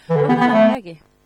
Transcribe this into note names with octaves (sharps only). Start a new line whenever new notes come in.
E3
D3
B3
B3
A3